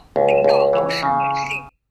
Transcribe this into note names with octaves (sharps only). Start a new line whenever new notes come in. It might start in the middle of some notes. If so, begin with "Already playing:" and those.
C#2
C#2
E3
C#3